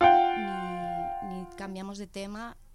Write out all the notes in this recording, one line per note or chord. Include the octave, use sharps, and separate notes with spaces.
F4 F#5 G5